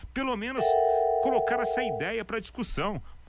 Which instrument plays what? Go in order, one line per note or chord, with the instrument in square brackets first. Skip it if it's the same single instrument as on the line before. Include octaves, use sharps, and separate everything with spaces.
[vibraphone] A4 A#4 E5 F#5 G5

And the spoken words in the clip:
Pelo menos colocar essa ideia para discussão.